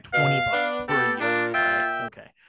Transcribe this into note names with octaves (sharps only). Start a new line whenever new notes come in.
B2 F5
B3 D4
B3 G4 A4
A#2 D4
A#2 F4 E5 G5